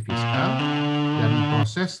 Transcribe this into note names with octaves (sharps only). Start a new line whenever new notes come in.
A#2
C3
D3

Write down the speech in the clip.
fiskal dan proses